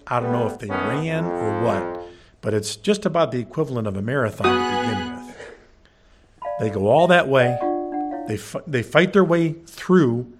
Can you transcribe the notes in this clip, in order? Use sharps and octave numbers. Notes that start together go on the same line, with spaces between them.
G3 A3 B3
A2 D#3 B3 C#4
F2
B3 F#4 G#4 D#6 F#6
D5 F5 A5 B5
E5
D5 D#5 F#5 G5 D#6 E6
D4 F4 D5 F#5 C#6
D4 F#5
E4 C#5 F5